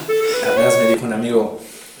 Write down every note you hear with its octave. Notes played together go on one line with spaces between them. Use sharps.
A4
A4
B4
B4
C#5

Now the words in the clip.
además me dijo un amigo,